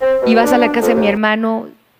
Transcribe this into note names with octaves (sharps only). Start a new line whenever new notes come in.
C4
B2
D4
F2
D#2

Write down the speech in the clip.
y vas a la casa de mi hermano